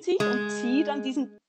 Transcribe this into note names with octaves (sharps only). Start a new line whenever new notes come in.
G#3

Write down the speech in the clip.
sich und zieht an diesem